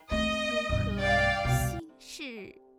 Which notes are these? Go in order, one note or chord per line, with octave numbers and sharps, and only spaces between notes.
A3 C4 D#5
B1 G2
D5 F5 G5
C2 B2